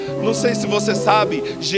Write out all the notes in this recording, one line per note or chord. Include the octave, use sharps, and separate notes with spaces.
C#3 C#5
G#3 E5
C#3 E5
C#5
E4 B4
F#4
E4 G#4